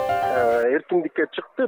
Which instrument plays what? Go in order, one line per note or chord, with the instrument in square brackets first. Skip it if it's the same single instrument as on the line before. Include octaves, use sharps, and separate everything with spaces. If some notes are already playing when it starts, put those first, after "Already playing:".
Already playing: [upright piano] C5 D5 G5
F5
G5
F5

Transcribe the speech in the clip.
эркиндикке чыкты.